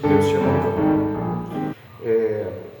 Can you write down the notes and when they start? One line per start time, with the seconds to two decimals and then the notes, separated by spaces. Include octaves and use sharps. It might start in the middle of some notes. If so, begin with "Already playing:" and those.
0.03 G2 D3 G3 A4
0.40 F#2 C#3 E3 G3 C4
0.77 G#1 G#2 D#3 G3
1.15 A#1 A#2 G3 G#4
1.51 D#3 G#3 C4 G4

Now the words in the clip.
Deus te abandonou. É,